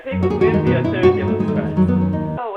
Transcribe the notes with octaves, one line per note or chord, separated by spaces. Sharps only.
F#2
F#4
D#2 G#4
F#4
D#3
G#3
B2 B3
B2 E4
G#2 F#4
G#2
A3
D#3 G#3
A3
E2 G#3
F#2 F#3
B3
D#3
C#4
D#2 D#4